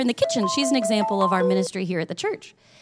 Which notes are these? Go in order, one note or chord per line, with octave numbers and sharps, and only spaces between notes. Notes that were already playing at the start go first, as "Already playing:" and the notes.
E5
C6
E5
E5
A5
C6
B4